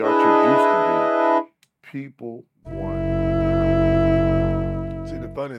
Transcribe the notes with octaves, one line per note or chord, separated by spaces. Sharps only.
D4 E4 G#4 B4 D#5 E5
F#1 E4